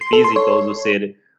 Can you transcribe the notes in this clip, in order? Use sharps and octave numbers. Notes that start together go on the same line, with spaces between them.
C6
A4
C6
C#5